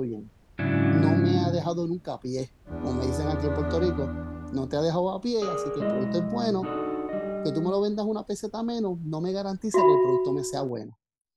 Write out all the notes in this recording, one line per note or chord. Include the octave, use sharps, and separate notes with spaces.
G#2 C#3 F#3 D4 E4
E2 D4
G#4 A#4 D5
B1 G#3 E4 D#5
D4 D#4 F#4 G4 A4 D5
G3 D#5
F#4 E5 B5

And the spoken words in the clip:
bien. No me ha dejado nunca a pie, como me dicen aquí en Puerto Rico, no te ha dejado a pie, así que el producto es bueno. Que tú me lo vendas una peseta menos no me garantiza que el producto me sea bueno.